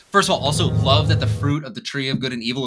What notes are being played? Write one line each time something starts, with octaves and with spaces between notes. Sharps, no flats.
A1 E2 G#2 D#3 F3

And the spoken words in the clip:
First of all, also love that the fruit of the tree of good and evil